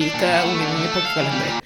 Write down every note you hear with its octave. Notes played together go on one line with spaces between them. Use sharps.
D4
A#2
B3
A3
D3
A3
A4
F5
E3
G3
A#2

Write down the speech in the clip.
gi til ungen min i pakkekalender.